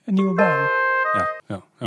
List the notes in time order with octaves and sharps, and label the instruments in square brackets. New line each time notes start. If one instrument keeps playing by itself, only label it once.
[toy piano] G4
[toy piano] A#4 D#5 A5 [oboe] C5
[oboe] D#5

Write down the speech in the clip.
Een nieuwe baan? Ja, ja, ja.